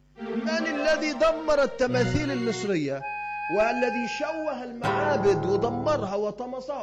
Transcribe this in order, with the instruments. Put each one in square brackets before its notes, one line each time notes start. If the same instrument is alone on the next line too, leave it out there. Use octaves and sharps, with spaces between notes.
[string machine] A3 A#3 G4
C5 D5 E5 G5
A#4
B2 F#3 F5 A#5 F#6 C7
F#4 C7
[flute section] G#5 G6
[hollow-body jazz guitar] D2 A2 G3 G#3